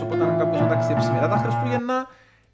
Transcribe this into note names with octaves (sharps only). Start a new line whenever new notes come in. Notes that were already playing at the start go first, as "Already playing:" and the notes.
Already playing: A2 F4
F4
E3 E4
D4
A#2 E4
A#2
A#2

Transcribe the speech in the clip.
Οπότε αν κάποιος να ταξιδέψει μετά τα Χριστούγεννα,